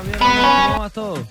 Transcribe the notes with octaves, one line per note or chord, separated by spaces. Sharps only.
B3
C#4